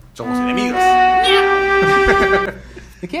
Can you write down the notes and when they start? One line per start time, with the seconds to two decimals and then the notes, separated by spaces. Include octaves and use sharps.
0.21 B3
0.73 F#4
1.25 G4